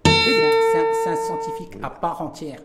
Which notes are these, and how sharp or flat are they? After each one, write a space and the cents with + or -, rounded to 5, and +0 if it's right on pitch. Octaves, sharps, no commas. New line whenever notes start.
A4 +45